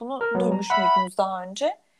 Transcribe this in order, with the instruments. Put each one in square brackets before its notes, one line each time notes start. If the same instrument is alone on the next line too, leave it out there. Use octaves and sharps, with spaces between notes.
[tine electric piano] A#4
F#3 B3
A#5
[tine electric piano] E5 F#5 [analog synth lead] B5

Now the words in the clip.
Bunu duymuş muydunuz daha önce?